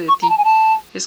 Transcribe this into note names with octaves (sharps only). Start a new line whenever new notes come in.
C#6
A#5
A5
G#5
A5